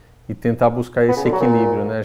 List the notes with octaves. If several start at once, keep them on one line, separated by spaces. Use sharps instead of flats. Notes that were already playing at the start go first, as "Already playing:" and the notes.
B3
C#3
D3
F#3
A#2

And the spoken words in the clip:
e tentar buscar esse equilíbrio, né?